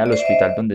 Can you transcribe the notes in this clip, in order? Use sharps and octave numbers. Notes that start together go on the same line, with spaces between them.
D5
C5
E5
D#5